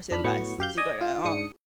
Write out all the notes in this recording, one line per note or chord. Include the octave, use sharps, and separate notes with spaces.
F2 D4 B5 F6
A2 F#3 B3 C#6
F#2 G4 F5 G6
D5 D#5 G#5 D#6
F4
G#2 D4 D#6 C#7